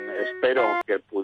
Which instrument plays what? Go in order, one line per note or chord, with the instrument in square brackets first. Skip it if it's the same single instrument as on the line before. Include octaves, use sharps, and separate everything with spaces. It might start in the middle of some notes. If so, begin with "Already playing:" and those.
Already playing: [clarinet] F#4
[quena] D#5
[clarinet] F4 [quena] F5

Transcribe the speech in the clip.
espero que